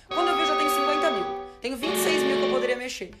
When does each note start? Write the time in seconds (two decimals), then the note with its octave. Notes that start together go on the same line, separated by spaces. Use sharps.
0.11 B3 G4 C#5 D#6
1.83 A3 F#4 G#4 D5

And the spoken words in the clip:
Quando eu vi, eu já tenho 50 mil. Tenho 26 mil que eu poderia mexer.